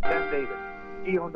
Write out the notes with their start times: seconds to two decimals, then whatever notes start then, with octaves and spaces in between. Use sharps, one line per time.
0.03 D#3 G4 F5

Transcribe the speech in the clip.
Camp David. He owned